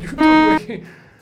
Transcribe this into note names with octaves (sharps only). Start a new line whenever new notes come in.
D#4